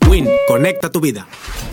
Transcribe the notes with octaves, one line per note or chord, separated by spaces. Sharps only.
C#5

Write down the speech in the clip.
Win, conecta tu vida.